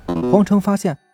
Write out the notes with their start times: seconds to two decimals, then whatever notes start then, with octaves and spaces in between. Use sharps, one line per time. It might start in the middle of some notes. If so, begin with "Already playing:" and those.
0.08 F2
0.15 E2
0.23 B2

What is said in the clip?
黄成发现